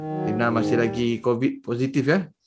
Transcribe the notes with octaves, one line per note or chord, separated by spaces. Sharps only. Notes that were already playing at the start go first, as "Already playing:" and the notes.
Already playing: D#3
F#3
G#2
G#2
D#3
G3
D#2